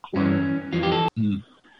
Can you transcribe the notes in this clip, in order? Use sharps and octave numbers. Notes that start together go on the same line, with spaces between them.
G2 E3 C#4
F2 E3 F4
G4
A4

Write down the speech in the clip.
clerk. Mm.